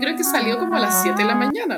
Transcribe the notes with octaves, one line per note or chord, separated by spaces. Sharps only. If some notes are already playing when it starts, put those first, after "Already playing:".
Already playing: B3
C#4 F#4
G#3
A3
A3 F#4
G#3
F#3
G#3
G#4